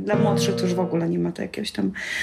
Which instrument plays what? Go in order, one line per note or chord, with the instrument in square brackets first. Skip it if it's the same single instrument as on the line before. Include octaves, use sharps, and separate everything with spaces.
[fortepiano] A#2 [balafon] D#3 F3 [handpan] A#4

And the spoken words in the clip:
Dla młodszych to już w ogóle nie ma to jakiegoś tam